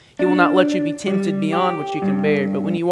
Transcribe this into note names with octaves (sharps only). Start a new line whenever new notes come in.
D4
G3
G4
G2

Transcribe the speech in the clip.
He will not let you be tempted beyond what you can bear, but when you